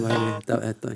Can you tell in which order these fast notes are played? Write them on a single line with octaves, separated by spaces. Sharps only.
G#3 F3 D#3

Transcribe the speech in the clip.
væri, þetta, þetta,